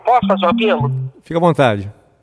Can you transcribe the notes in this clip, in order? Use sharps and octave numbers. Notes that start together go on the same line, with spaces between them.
G3
A#3
C3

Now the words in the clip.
Posso fazer um apelo? Fica à vontade.